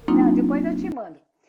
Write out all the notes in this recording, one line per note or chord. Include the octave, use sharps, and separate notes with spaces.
F#3 A#3 C4 D4 D#4 F4